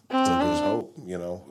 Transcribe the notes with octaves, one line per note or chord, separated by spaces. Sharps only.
C4
D4